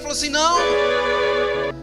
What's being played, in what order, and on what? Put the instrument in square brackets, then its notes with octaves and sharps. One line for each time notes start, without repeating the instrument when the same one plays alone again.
[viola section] G#4 B4 C#5 D5